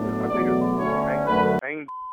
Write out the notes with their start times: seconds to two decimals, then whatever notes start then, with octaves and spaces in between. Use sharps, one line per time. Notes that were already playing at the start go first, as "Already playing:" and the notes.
Already playing: A2 F#3 B3 D4
0.29 E2 B2 F#3 A3 D5
0.78 D2 D3 A3 C#4 C#5
1.27 F#2 D3 A3 B4